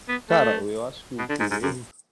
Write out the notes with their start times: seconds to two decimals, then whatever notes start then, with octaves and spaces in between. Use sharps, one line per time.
0.08 B3
0.30 A3
1.18 B2
1.29 D3
1.40 G#2
1.51 G#2
1.63 F#2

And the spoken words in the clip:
Cara, eu acho que o, que o erro